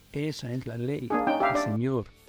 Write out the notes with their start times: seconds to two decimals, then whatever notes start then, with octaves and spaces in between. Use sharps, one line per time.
1.10 A#3 D4 G#4
1.27 C#4 D#4 G5
1.40 G4 E5 F5
1.54 D4 D5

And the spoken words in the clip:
Esa es la ley el Señor